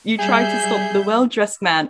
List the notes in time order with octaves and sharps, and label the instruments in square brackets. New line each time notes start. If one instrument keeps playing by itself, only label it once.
[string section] G3 E5 G6 [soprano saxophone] G#4